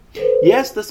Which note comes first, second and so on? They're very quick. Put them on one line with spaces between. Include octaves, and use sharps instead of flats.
A4 C5 B4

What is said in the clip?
E estas